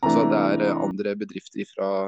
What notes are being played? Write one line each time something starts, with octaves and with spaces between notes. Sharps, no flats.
C3 E3 A3 D4 A#5